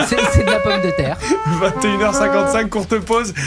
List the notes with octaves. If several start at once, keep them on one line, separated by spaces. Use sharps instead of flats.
C#5
A4
C4
C#4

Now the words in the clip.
c'est- de la pomme de terre. 21h55, courte pause.